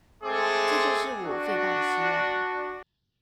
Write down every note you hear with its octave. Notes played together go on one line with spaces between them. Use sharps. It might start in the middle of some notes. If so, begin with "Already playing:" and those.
G#3 A3 C4 G#4 A4 D6
D4 F#4